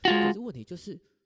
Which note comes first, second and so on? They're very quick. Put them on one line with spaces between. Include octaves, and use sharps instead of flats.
F#4 F4 G#3